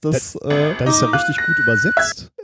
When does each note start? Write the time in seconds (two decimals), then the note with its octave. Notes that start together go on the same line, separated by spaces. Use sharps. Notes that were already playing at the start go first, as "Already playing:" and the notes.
0.50 G#1
0.86 D#4 D6
1.13 F4 F#6
1.38 F#6 A#6
1.97 E5 G#6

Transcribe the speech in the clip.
Das, äh, Das ist ja richtig gut übersetzt.